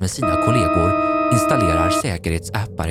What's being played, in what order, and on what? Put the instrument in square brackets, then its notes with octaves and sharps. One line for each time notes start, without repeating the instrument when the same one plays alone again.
[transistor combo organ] D#4 E4 D#5 E5 D#6